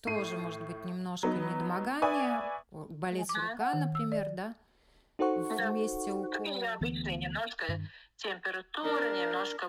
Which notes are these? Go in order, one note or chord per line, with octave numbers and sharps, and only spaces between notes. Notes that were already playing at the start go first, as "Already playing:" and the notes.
A2 C7 D#7
F#3 B3 D#4
B4 D5 E5 G#5 C#6 D#6
D6
F#5
D#3
E6
D5
D#4 F#4 A4 C5 F#5 C#6
D2 E3 B3
G2 D#3
D4 A#4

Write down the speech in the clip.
тоже может быть немножко недомогание, болеть угу. рука, например, да? Вместе да. укола? Такие обычные, немножко температура, немножко,